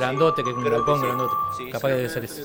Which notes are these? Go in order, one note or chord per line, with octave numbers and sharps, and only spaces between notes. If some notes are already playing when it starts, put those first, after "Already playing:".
Already playing: D#4 G#4 C#5
D6
C#6
C#6
D6
C#6
D#4 G4 C5
D6
C#6
D6